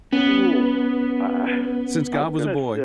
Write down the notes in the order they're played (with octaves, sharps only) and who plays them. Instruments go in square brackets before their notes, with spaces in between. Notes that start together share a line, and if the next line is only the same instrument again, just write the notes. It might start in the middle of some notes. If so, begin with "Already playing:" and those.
[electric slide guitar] B3 [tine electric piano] C#4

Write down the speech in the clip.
Ooh. Uh, Since God I'm was a boy.